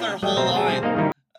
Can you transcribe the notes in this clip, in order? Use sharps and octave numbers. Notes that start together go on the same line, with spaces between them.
F#3 G3 A3 D#5
B2 C4 C5 E5 A#5
G#4 A5
G3 C4
A#3 D#4 D#5 F5
D#3 G3 D#4 E4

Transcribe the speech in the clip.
their whole line.